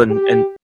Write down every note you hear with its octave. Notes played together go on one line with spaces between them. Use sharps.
G4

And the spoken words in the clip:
and and,